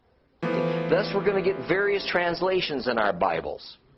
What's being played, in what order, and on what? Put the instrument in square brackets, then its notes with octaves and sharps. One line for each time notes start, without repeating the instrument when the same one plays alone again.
[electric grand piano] E3 F3 A3 B3